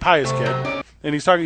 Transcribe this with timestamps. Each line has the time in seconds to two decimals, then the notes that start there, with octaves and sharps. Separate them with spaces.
0.25 C3 A3
0.46 F#3
0.65 C#4 D5